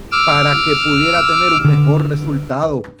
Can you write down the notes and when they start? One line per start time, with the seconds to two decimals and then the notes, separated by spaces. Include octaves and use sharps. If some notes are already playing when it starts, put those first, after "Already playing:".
0.12 D6 E6 F6
1.65 D3